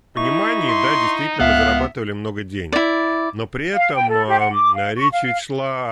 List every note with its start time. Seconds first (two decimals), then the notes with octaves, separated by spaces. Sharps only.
0.17 D#4 E4 C#6
0.69 C6
1.40 C#2 B3 E5 F5 F#6
2.72 E4 D5
3.74 F5
3.95 G5
4.09 A4
4.28 G4
4.39 F#5
4.54 D6
4.75 F5
4.97 C#6
5.12 F5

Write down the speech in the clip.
понимании, да, действительно, мы зарабатывали много денег. Но при этом э, речь ведь шла